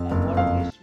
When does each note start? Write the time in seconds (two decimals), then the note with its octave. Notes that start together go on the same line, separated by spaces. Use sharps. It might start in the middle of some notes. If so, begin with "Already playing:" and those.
Already playing: F2
0.11 F#1
0.37 F2 F5